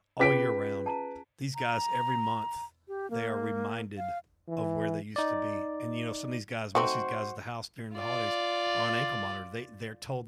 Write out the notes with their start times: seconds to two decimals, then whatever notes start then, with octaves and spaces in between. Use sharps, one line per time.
0.20 C#4 F4 G#4 B4 B6 D7
0.86 A5 A#5
1.55 A#5
2.88 G4
3.10 A#3
3.97 F5
4.48 E3
5.16 D#4 D5
6.75 A3 C4 D#4 F#4 C5
7.95 F4 D5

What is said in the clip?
all year round. These guys, every month, they are reminded of where they used to be. And you know, some of these guys, most of these guys at the house during the holidays are on ankle monitor. They they're told